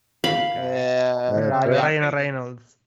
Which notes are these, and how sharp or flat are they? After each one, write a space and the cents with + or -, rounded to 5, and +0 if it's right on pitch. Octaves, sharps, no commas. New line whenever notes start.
F5 +0 B5 +0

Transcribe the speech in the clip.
Ok. Eh, Eh, Ryan- Ryan Reynolds.